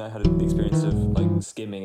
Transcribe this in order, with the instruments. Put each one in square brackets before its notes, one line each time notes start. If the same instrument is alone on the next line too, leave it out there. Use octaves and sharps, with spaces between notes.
[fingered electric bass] D1 E3 F#3
D#3 E3
B1 G#2
G2 E3 F3